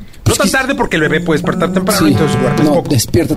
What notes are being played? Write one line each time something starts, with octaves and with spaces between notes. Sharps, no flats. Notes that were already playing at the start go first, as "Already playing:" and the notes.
F3
F#3 A3
G3
D3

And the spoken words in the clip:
No pues, tan tarde porque el bebé puede despertar temprano, sí, entonces duermes no, poco. despierta